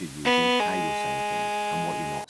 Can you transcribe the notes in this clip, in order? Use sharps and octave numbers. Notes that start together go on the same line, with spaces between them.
B3
G#3